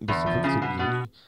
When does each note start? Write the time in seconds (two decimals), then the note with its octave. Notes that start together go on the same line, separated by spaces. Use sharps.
0.08 E2
0.26 F3
0.44 C#3
0.62 B2
0.79 B2